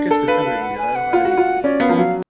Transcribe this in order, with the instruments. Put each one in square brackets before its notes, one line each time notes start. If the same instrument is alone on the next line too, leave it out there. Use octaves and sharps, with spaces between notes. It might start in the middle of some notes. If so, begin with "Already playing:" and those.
Already playing: [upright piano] D4
A4
[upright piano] B4 [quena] F5
[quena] F5
F#5
G#5
F#5
[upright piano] F4
[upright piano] F#4 [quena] F#5
[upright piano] F4
[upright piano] C#4 [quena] D5
[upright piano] B3 [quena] F5
[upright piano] F3
[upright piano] F#3 [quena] F5